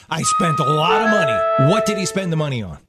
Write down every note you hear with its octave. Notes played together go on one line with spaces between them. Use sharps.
D#6
A4 F#5
E5 G#6
A4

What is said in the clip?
I spent a lot of money. What did he spend the money on?